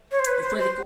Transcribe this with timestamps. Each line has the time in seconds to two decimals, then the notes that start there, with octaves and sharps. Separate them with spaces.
0.12 C#5
0.19 C5
0.27 B4
0.43 C5
0.59 C5